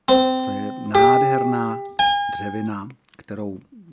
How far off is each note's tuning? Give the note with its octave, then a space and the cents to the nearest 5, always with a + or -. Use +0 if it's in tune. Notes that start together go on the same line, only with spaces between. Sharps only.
C4 -20
G4 +25
G#5 -40